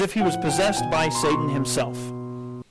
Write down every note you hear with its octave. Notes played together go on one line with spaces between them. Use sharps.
A2 F3 F#5
G5
B2 G#5
A#5
C6
C#6
B2 C6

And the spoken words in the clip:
if he was possessed by Satan himself.